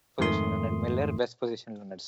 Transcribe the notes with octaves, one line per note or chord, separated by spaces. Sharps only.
F2 G#2 D#3 A3 C6 D#6